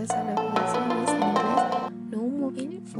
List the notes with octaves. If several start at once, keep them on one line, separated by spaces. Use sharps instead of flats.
F#5
A4
F#3
B3
F4
D4
F#5
C4
F#5
C4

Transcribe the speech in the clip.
las abreviaciones en inglés no-moving